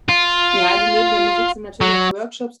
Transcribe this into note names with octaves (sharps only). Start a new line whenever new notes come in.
F4
F#3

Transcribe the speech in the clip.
Ja, also neben der Musik sind natürlich auch Workshops